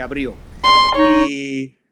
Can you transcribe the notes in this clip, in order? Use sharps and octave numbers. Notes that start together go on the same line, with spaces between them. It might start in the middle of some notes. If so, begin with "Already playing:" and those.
C6
D#4 C#5